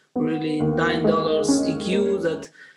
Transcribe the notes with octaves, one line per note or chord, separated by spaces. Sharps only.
B3
D#2
G#3
C#4
A#3